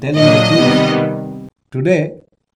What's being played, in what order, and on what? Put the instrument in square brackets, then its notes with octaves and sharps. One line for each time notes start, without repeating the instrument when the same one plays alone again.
[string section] A#2 F#3 A#3 D4 D#5
C3 D#3 G3 B3